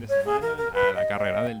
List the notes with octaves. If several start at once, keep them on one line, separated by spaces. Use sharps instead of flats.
C#5
G#4
A#4
A#4
B4
D#5
D#5